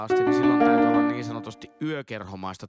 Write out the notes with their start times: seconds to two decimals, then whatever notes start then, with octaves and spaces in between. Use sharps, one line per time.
0.10 F#4
0.27 D4
0.43 D4
0.60 A#3
0.78 D4
0.94 D4